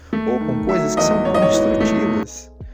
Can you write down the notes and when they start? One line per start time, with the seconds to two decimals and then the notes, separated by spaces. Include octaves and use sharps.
0.13 A3
0.41 D#3
0.69 F#3 E5
0.97 E2 D#5
1.25 G#2 C#5
1.34 D#5
1.42 C#5
1.53 E3
1.81 A3